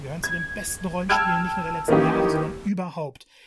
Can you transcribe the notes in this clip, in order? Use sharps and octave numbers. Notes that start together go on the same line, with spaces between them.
G#6
G5 A5 E6 F6 G#6 D7
D#3 E3 A#3 C#4 D#4 G4